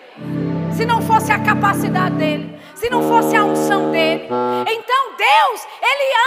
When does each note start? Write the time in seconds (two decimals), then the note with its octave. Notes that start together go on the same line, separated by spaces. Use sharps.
0.14 G2 C3 E3 A3 D4
2.90 D#2
4.29 B2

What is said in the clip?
se não fosse a capacidade dele, se não fosse a unção dele. Então Deus, Ele